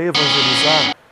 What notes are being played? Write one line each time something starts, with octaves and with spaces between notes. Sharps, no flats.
B3 C#4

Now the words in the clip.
evangelizar,